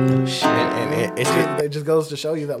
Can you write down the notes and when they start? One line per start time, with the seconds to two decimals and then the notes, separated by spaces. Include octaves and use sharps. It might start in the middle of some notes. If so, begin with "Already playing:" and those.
Already playing: C3 F#3 C4 F#4
0.42 F#3 A3 C4 D#4
1.24 F3 A3 C4 F#4